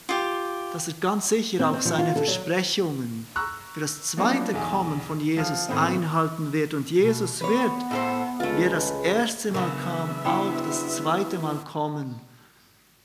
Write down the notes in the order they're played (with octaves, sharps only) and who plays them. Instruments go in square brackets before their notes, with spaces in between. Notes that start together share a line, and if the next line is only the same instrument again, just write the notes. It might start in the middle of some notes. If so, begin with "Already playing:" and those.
[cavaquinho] F4 G4
[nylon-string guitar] C4
C4
F3
F4
A4
F#3
[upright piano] A#5 C#6 E6 F#6
F3 F#3 A#3 B3 D4
B1 E2
F3 F5 F6
A2 D#3 B3 C4 D#4
[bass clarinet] B2
[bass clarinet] B3 [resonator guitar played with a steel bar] B4 C#5
[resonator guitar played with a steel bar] A2 A4 C5
[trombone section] C#2 G#3 B4 [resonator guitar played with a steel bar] A3 F4
[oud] C#3 F#3 [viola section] B3 D4 E5 [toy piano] A#4 B5
[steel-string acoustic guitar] E4 B4 C5 [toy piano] G5 B5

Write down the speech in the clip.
dass er ganz sicher auch seine Versprechungen für das zweite Kommen von Jesus einhalten wird. Und Jesus wird wie er das erste Mal kam, auch das zweite Mal kommen,